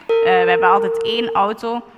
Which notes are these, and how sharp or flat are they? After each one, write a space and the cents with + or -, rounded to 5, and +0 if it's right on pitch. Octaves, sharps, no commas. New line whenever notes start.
A#4 -35